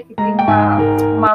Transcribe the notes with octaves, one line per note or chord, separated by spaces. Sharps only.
G#3 A#5
G5
G#2 G#5
G#2 A#4
A#4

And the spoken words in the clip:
que tem uma, uma